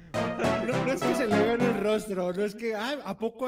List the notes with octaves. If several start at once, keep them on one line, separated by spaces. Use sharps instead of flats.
A2 F3 A#3 D#5
E2 B2 F#3 A3 C#4 E5
C3 E3 G3 C4
C#3 F#3 B3 E5
G#2 F3 G#3 C#4 F5
D3 G3 C4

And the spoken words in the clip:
no, es que se le vea en el rostro, no es que, ah, ¿a poco